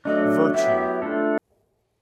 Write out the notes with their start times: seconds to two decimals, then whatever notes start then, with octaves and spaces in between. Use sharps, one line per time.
0.05 F#3 A3 D4 D#5
0.54 F#3 B3 E4 G4 E5
1.02 A3 D4 F4 A4